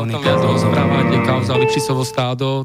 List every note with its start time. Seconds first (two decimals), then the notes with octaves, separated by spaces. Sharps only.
0.24 E2 G2 A#2 C5
1.55 A4